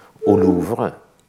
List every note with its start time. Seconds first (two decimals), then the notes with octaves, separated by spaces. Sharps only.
0.23 A4
0.44 D4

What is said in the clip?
au Louvre,